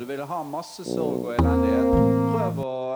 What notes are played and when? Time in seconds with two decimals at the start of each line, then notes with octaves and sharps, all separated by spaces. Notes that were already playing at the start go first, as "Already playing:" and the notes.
0.86 B1
1.39 E2 A#3 C4
1.93 A2 E3